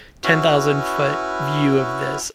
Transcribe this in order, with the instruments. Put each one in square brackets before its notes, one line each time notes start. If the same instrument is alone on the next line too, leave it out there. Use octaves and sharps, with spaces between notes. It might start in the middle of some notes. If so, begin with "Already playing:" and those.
[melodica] C#4 E4 F#4 B4